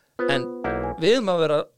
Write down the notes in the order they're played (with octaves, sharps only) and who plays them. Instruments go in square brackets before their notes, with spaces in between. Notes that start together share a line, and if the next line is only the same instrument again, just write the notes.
[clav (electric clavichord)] B3 [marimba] F4 B4 C5
[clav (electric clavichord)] B1 A#3 E4 [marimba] F#5 G6
[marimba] G#5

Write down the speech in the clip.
en við erum að vera